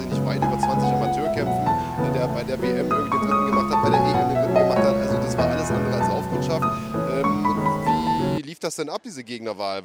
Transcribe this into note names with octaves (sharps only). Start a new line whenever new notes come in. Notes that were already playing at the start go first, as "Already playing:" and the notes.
Already playing: F#2
C#3 G#3 B3
C#2 G#5
G#5
C#3 G#3 B3
F#5
C#2 F#5
E5
B2 F#3
F#5
E2 A5
C#3 E3 B3
A2
F#3 B3
A2 D#6
C#6
G#3 C#4
D#6
C#2 C#6
A5
B2 F#3 A3 C#4
G#5
B2 F#5
E5
F#3 C#4
D#5
C#2 C#5
B2 A3 C#4
E2 D#5
B2 G#3 B3
F#2 A5
C#3 F#3 B3
A2 D#6
E3 A3 C#4
G#2 C#6
B5
D#3 G#3 C#4
B5
D#2 A5
A5
C#3 F#3 C#4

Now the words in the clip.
ich nicht, weit über 20 Amateurkämpfen, äh, der bei der WM irgendwie den dritten gemacht hat, bei der EM den dritten gemacht hat. Also das war alles andere als Laufkundschaft. Ähm, wie lief das denn ab, diese Gegnerwahl?